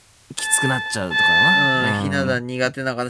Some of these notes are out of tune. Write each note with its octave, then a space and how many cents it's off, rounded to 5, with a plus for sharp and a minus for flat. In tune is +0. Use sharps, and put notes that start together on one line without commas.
A5 -15
A5 -15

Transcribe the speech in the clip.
きつくなっちゃうとかかな。うん、ひな壇苦手なのかな。